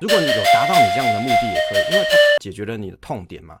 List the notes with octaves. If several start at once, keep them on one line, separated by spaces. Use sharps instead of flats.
D5
D#5
F5
F5
F5
F5
D#5
D#5
D#5
D5